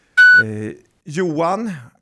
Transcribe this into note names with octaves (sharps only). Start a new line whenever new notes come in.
F#6